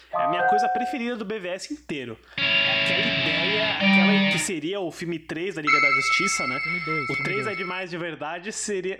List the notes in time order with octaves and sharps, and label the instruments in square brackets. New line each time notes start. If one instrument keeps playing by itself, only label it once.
[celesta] D#5 F5 A5 C6 D6 D#6
C5 F#5 G6
[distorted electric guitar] C#4 E4
[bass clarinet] G3 [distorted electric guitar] D#4 G5
[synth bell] E6 C7 C#7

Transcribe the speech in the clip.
é a minha coisa preferida do BVS inteiro. É aquela ideia, aquela que seria o filme 3 da Liga da Justiça, né? Filme 2. O 3 é demais de verdade, seria.